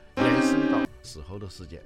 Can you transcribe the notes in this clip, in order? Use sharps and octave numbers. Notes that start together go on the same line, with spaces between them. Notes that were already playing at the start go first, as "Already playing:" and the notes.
C4 C#4 D#4 G4